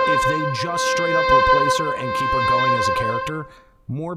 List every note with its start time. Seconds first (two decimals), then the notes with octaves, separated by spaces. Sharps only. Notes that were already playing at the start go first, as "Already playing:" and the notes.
Already playing: C5
0.71 C5
2.02 C5